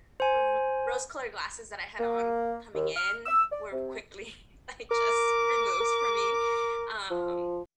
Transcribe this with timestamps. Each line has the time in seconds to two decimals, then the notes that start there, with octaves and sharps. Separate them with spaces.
0.20 C5 G#5
1.99 A#3
2.75 D#2
2.95 F6
3.26 E6
3.51 D5
3.72 C3
4.91 A#4 D6
5.81 A#4
7.11 F3